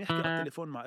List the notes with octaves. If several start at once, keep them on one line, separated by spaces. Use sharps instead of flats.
E3
E3